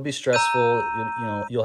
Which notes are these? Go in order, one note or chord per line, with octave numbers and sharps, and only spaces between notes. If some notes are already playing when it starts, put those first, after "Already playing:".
A#5 E6 G6 D#7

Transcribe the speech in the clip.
be stressful. You, you know, you'll